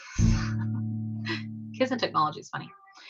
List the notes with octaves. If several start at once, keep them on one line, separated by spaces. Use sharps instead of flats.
A2 D3